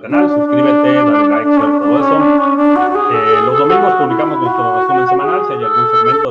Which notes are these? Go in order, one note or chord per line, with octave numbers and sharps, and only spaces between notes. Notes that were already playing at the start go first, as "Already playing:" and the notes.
D4
D4
D4
D4
C#4
D4
D4
C#4
D4
C#4
D4
F#4
F#4
G#4
A4
G#4
A4
F#4
E4
E4
F#4
G#4
A4